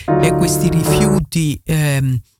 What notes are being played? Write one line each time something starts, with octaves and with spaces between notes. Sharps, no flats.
D2 D3 F#3 D#4 F4
D2 D3 F#3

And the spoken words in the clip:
eh, questi rifiuti ehm,